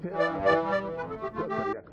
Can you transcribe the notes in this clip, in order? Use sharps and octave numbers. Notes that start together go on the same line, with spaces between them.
E3
D5
G2
E3 D5
G3
D5
E3
F2 B4
A4
A3
G4
A3 F4
A3 G4